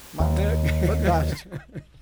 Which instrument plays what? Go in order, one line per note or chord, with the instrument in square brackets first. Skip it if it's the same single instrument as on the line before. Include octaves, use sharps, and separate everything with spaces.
[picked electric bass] D#2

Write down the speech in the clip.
mas né? fantástico.